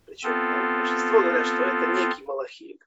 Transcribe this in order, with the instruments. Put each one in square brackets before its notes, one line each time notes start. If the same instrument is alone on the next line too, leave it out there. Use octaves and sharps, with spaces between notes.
[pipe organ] B3 C4 F4 A4